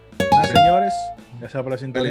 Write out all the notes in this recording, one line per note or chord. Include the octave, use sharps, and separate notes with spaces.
C#5
G#5
C#5
F5